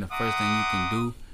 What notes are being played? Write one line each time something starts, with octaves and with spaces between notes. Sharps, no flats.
E5 F#5 A#5 C6 D6 D#6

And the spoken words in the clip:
The first thing you can do